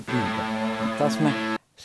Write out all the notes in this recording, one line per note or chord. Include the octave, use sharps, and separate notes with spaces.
A2
A2
A2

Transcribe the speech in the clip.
bleiben und dass man es